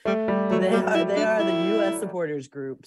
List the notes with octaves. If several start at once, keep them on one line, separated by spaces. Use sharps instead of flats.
G3 A3
G3
F#3 A3
G3
E4
D4
E4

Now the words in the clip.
they are they are the U.S. supporters group.